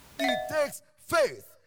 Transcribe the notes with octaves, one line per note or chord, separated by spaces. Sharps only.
D#5 E5 F#5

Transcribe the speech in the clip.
It takes faith.